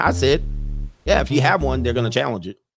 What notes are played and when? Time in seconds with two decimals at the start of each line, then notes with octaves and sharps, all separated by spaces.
0.06 F2
0.32 D1
1.06 B1
1.30 C3
1.61 C2
1.76 E2
1.96 A#2